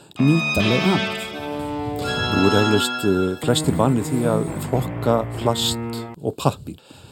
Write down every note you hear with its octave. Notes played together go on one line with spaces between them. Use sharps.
D2 D#6
G2 F#3 G3 A3
D3
B2 E6 F6 G#6
D#3
E2
D3
D#3
E3
G1
A#1
A#2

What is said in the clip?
nýtanleg afurð. Nú er eflaust uh, flestir vanni því að flokka plast og pappir